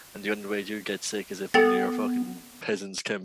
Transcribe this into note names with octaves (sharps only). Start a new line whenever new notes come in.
B3 A4 G5 A6